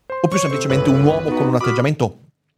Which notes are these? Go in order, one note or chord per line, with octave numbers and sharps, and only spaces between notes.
C5 C6
C#5 C#6
C3 A4 C5
G1 C#2 B4 C#5
B3 D#4 F#4
F#4 B5 D6 D#6 F6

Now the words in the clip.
o più semplicemente un uomo con un atteggiamento